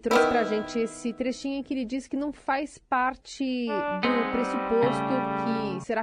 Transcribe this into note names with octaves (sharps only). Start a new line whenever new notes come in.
D#3 B3 E4
D4
G#3 B3 C4 D#4
G3
C#3 A3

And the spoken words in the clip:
trouxe para a gente esse trechinho em que ele diz que não faz parte do pressuposto que será